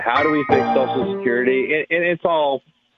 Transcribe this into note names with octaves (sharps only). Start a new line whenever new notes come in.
C6 D#6 A#6 C7 C#7
A#1 A#3 G5
G3